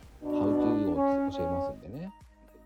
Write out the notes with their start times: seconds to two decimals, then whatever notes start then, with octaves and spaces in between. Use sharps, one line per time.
0.23 B2 D4
0.95 C#4
1.31 C#4